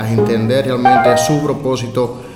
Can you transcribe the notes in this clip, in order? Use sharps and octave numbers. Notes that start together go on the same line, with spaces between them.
G#3 D4 F4 G#4
G5
F5
D#5